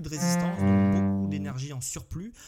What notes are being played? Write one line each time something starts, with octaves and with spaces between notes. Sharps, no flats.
F3
G2